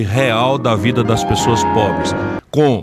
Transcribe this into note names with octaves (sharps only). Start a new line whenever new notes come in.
G#2 F3 A#3 C#6
F2 C3 G3 C4 D#4
F5
G5
G#5
F2 C#3 G#3 D#4 A#5
A#5
G#5
C#5
G#1 G2 F3 C4 D#4 A#4